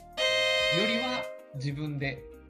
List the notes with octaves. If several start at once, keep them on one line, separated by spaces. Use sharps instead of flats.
C5 D#5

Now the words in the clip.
よりは自分で